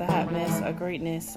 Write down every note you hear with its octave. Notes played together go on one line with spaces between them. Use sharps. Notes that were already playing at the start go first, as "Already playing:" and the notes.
G#2 E3 F#3 A3 E4
E3
D#2 C#3 G#3 D#4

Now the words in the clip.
a hot mess a greatness,